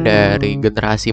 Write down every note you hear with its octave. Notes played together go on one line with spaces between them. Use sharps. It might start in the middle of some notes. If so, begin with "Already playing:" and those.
Already playing: E3
C#3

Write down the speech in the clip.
dari generasi